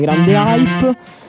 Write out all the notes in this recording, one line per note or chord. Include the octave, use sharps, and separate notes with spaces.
F3
D3
E3
F3